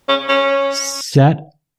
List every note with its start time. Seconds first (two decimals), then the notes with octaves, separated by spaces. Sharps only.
0.09 C#4
0.29 C#4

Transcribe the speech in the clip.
set